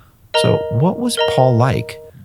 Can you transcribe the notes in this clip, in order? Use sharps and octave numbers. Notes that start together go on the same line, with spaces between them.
A#4 D#5 A#5
A#4 D#5 A#5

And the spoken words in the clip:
So, what was Paul like